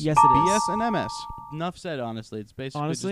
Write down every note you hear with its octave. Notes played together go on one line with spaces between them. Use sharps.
A5 A#5 D6